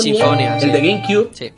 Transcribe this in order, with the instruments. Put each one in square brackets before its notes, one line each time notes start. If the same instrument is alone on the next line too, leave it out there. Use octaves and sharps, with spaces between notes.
[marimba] A#2 C#3 C#4 [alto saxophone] D4 [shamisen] A#4 D#5 [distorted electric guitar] G5